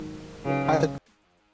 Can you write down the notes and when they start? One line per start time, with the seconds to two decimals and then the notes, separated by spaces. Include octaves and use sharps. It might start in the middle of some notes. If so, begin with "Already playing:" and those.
Already playing: G#2 D#3 F#3
0.45 C#3 F#3 D#4 B4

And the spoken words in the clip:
parte,